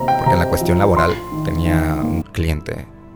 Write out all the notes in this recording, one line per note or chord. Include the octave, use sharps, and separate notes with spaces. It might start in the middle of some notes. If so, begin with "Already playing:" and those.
Already playing: C3 A#3 A#5
G5
C3 A#5
F3
F4 C6
D#3
D#3
A#3